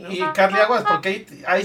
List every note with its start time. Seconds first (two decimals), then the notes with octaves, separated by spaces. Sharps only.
0.21 D#4
0.52 G4
0.85 G#4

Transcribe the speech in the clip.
Y Carly Aguas, porque ahí,